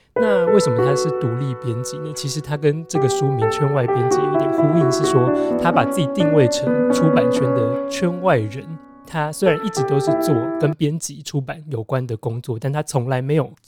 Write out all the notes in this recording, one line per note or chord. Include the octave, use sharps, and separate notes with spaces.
B4
A4
F#4
G4
A4
G4
F#4
E4
E4
E4
F#4
F#4
D4
B3
C#4
D4
B3
C#4
B3
C#4
A4
G4
E4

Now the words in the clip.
那为什么他是独立编辑呢？其实他跟这个书名“圈外编辑”有一点呼应，是说他把自己定位成出版圈的圈外人。他虽然一直都是做跟编辑出版有关的工作，但他从来没有